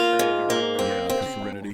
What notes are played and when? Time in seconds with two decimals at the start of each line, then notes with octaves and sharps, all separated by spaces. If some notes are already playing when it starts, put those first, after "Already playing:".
Already playing: A#3 F4
0.19 G#2
0.50 A#3
0.79 C4
1.09 C4